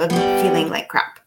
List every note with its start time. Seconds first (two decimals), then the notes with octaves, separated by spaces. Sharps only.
0.10 B3
0.13 G4
0.16 G3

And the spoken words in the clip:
and feeling like crap.